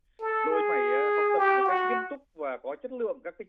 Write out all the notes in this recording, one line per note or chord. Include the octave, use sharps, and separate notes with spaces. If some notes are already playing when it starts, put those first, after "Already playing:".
A4
G#4
G4
F#4